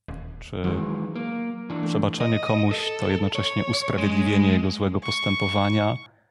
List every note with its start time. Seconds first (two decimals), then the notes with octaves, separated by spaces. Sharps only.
0.08 D#1
0.64 D#3 E3 F#3 G#3
1.16 A#3
1.70 E3 D4
1.83 A3
2.20 D#5
2.71 A4
3.35 C#5
3.98 G#3
5.03 C#6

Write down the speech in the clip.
Czy przebaczenie komuś to jednocześnie usprawiedliwienie jego złego postępowania?